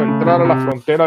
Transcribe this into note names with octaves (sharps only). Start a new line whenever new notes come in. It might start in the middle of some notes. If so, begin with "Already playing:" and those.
Already playing: A3
C#3
C3
C3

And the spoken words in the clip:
de entrar a la frontera